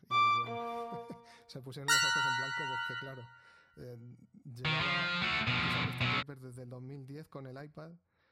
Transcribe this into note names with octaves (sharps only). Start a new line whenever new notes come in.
D6
A#3
A#5 F6 F#6 B6
D#3
F3
A3 F#4
B2 F3
B2 F#3